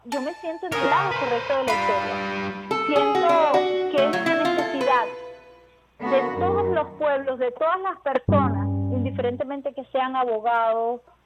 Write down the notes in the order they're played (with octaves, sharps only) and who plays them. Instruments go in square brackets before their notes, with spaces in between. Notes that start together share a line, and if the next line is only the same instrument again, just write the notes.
[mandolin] A5
[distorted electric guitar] G#4 C#5 [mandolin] A#4
[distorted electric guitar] B4 C5
[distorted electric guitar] G3 B4 [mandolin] F4 B5
[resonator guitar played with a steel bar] A4
G#4
F#4
D4
F#4
A3
F#3
E4
F4
A4
B4
[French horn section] D3 A#3 [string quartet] B3 F#4
[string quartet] F#2 [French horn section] A#2 D#3 A#4
[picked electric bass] G2 G3 C#4